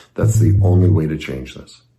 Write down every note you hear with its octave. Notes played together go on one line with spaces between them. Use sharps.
A2
A2
G2
G2